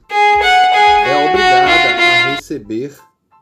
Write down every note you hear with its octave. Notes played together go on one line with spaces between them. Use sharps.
G#4
F#5
G#4
F#4
F#4
F4
F4